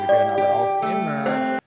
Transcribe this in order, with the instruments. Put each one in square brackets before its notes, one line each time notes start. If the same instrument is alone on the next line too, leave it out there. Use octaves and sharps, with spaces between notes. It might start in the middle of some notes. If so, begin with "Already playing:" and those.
Already playing: [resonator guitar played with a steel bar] E4 G4
[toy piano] D5
[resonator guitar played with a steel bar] G4
A3
[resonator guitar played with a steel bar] C4 [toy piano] C5